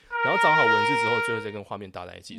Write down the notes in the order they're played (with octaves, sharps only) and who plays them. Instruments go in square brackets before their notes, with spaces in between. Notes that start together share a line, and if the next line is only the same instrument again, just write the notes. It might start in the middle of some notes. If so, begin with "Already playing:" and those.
[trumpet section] A#4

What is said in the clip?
然后长好文字之后，最后再跟画面搭在一起。